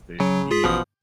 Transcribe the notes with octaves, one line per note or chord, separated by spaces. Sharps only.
C#3 F#3
F4 G#4 B6
A1 B2 F3 D#6